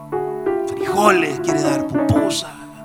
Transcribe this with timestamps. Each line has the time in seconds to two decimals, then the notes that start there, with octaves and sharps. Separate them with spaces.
0.12 F#4 G#4
0.46 F4 G4
0.80 G4
0.88 F#4
0.97 F4
1.04 E4 F#4
1.38 F4
1.48 E4 F#4
1.64 C#4 D#4
1.94 D4
1.98 C#4 D#4
2.16 D4 E4